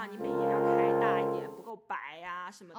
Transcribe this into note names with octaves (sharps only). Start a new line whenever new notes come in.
C#2 C4 F4 A4 A#4